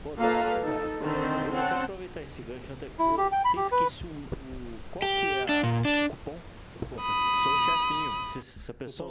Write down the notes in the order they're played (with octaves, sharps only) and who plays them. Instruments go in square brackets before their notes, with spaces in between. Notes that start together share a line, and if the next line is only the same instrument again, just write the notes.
[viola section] A#3 F4 A4 B4 F5 A#5
D#4 A4
D3 D#3 C4 A4 C5
C4 C#4 C5 F#5 A5
[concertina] E4
G4
G5
B5
G4
B4
[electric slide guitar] G4
D4
A#2
D4
[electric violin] B5 D#6